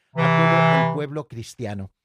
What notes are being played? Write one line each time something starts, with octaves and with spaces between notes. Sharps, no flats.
C3 E3